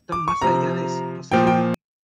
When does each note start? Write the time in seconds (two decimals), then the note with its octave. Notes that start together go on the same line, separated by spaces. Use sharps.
0.12 D6
0.28 C#6
0.41 C3 F3 A#5
1.32 A#2 F3 G5
1.47 G5